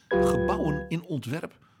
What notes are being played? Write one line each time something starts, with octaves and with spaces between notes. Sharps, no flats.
C#2 F#3 F4 G4 B4 G#6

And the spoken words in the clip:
gebouwen in ontwerp